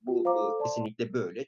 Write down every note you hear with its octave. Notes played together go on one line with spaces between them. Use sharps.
F4
C5 F5 A#5 D6
A4
D5 A5 C6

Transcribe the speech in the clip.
Bu e, kesinlikle böyle.